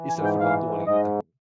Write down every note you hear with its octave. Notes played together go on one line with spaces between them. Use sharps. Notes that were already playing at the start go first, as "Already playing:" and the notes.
Already playing: E3
G#5
G#2
G5
E3 F5
G#2
G#2 D#5